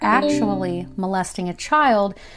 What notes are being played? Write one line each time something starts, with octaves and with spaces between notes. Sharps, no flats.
D#4
G3
D4
C3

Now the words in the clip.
actually molesting a child